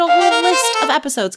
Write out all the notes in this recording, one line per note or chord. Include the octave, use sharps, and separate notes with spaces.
F5
G4
A#4
A#4
C5
A#4
A4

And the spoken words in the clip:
a whole list of episodes,